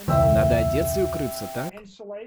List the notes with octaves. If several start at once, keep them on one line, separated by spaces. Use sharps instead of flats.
E1 C#2 E3 C4 E5